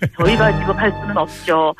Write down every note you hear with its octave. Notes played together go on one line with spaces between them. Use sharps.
G1 D#3 G3 D#5 A5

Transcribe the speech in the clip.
저희가 지금 할 수는 없죠.